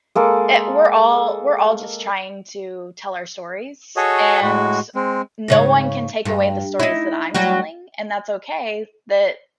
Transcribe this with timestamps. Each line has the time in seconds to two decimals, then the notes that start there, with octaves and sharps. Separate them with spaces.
0.15 G#3 A#3 A4
3.97 F#4 G#4 A4 C#5 D#5
4.43 A2 G#3 F#4
4.95 G#3 C4
5.48 G#2 C#3 C#5
6.25 G2
6.80 D#4 E4
7.35 F#3 G3 F#4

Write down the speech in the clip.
it, we're all we're all just trying to tell our stories and no one can take away the stories that I'm telling and that's okay that